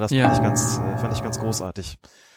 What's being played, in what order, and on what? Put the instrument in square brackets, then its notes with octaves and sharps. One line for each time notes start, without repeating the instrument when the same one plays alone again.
[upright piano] E1 A1 D#2 [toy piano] D4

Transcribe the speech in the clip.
Das Ja. fand ich ganz, äh, fand ich ganz großartig.